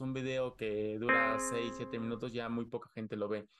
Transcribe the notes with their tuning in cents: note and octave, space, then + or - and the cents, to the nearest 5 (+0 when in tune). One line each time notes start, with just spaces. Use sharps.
C4 +0 G#4 -10